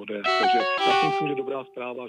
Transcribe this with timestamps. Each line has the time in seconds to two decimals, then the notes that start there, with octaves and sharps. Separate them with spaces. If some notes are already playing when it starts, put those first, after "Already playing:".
0.25 F#4 E5
0.43 F#5
0.60 C#5
0.78 E4 G4
0.91 F#4